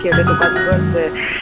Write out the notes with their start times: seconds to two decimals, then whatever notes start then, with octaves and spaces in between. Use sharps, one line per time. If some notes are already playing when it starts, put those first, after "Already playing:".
Already playing: F#6 A#6
0.12 F#2 C#3 F3 F6 G#6
0.27 D#6 F#6
0.42 F6 G#6
0.56 F#6 A#6
0.71 F#2 D#3 G#3